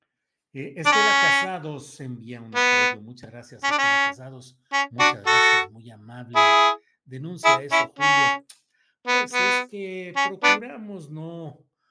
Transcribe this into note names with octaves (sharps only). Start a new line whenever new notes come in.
D4
C#4
B3
C#4
D4
C#4
C#4
D4 F#4
F#4 A4
E4 G#4
E4 G#4
C#4 E4
C#4
B3
B3
C#4
B3 D4